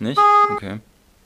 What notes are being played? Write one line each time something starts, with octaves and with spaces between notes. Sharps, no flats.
G#4